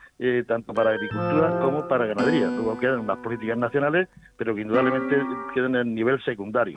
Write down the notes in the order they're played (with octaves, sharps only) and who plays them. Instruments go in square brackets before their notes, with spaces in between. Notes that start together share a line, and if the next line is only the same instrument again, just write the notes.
[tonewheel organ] A#4 G6
[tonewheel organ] A2 A5 E6 [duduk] F3
[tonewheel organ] E4 G4
[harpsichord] B2 [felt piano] B3
[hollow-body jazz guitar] C4 [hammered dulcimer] C#4 G4 A#4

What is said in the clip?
eh, tanto para agricultura como para ganadería. Luego quedan unas políticas nacionales, pero que indudablemente quedan en nivel secundario.